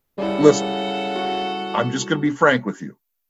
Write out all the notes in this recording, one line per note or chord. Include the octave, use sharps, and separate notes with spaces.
C#3 G3 E4 A4 F#5
F#4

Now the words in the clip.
Listen, I'm just going to be frank with you.